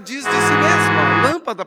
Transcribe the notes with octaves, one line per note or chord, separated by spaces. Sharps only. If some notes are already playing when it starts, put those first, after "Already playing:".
G#2 E3 G#3 F#4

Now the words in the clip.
diz de si mesma: lâmpada